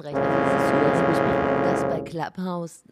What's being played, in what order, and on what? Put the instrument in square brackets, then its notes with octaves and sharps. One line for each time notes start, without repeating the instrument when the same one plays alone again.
[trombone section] C2 F2 A2 C#3